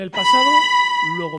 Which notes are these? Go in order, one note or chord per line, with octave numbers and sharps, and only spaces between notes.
B5